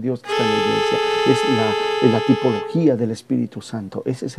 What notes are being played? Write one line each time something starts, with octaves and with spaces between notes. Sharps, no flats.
G#4 A4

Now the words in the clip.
Dios que está en la iglesia, es la, la tipología del Espíritu Santo, ese es